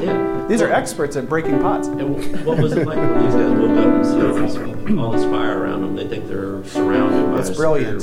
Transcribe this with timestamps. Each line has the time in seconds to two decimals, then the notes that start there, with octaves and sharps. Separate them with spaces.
0.08 E4 G4
1.44 G4
1.52 D4 F#4
2.96 E4 G4
3.15 D4 F#4
3.32 B3 D4
3.51 A3 C4
3.69 D4
3.76 E4
3.84 B3 D4
5.13 D4 F#4
6.75 D4 F#4
6.93 C4 E4
7.11 D4 F#4